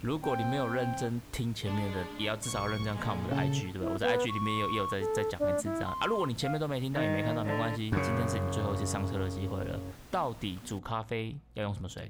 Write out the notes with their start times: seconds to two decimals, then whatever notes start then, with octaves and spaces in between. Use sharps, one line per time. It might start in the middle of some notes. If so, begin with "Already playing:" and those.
0.23 C4 G5
1.64 G#3 D4
2.44 B1 C#6
2.96 A#2 D3 G#3
3.32 C#3 A4
3.81 E4
4.03 B3
4.28 C#6
4.99 A4
5.39 D4
5.65 E4
5.85 C6
6.43 F5
6.93 D#3
7.45 D3
7.92 F#2 C#3